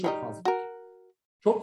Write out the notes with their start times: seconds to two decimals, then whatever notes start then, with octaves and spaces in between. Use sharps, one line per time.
0.04 D#3 G3 D#4
0.45 F#4 A#4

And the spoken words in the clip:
çok fazla. Çok